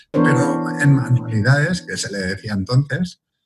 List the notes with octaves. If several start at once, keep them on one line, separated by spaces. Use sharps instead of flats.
E3 B3 D4 A#4 C5 C#5